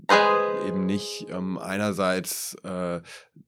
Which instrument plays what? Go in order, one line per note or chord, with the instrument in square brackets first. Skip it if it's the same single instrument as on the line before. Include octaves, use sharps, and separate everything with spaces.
[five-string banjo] G#3 G#4 B4 C5 A#5